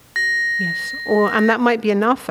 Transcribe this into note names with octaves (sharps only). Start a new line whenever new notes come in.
A#6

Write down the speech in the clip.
Yes, or and that might be enough.